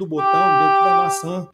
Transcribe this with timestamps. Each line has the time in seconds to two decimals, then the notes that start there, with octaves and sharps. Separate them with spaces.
0.19 G4